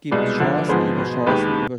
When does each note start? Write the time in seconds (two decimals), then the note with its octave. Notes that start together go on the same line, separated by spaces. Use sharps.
0.11 C2 B2 G#3 B3 B4 D5
0.40 D2 D3 F3
0.68 G#2 F3 B3 G#4 C5
0.98 B2 B3
1.26 D#2 D#3 G#3 G4 B4